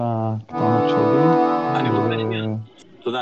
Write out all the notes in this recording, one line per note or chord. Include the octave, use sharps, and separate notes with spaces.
D3 E3 B3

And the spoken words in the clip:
הקטנות שלי. אני רוצה. תודה,